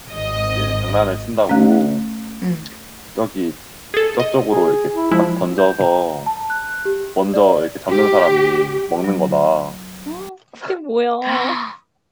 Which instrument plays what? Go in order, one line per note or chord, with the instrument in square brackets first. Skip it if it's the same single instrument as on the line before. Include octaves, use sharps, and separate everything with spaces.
[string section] G#1 D#5
[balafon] A3 C#4
[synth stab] G#4 A4
D#5
[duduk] G#4
E4
[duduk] F3 [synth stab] G#3 E4
[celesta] G6
A#5
A5
F#6
G4
D5
[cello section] G4
[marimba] F#3